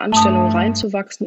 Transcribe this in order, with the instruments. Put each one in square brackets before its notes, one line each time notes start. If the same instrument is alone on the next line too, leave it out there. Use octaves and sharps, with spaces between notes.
[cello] G2 [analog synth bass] A3 [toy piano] A5 D#6